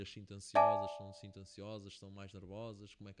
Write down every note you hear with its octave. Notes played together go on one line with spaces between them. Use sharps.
D5 E5 G#5 A5 D6